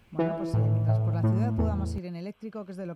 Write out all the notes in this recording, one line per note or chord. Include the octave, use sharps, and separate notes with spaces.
E3
A2
A2
A2
E2